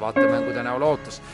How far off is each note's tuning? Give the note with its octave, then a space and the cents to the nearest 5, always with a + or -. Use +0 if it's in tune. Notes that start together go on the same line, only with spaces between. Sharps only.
C#4 +25 C#5 -45